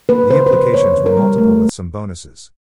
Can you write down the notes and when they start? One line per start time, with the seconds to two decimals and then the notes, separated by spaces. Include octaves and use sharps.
0.09 A#3 B4
0.31 C#3 C5
0.46 B4
0.53 F3 C5
0.73 A#3 C#5
0.94 D3
1.06 A#4
1.17 G3
1.38 A3